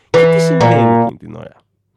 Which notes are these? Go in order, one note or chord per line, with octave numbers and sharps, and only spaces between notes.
E3
A#2